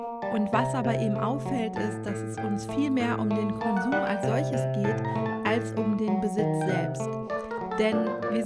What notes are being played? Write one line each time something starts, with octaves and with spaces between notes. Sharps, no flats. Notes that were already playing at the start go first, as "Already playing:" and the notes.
Already playing: A#3
G3 A5
C3 A#5
C3
A3
F#3
A2 A5
A2
A2 G5
A3
A2
A3
A#3 A5
F#5
G3 F#5
G5
C3
C3
A2 A5
A#5
A3
A5
A2 A5
A3
F#3
D#3
G5
C3 F#5
A3
A3 D5
A#4
F#3
A4
A#2 D4
C5
A#2 D5